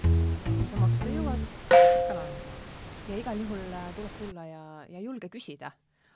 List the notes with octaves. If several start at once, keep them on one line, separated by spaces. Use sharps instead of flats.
E2
A1
B3
A#2
D2
C5 F5